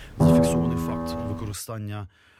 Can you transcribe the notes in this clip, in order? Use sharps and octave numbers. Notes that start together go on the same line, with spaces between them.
E2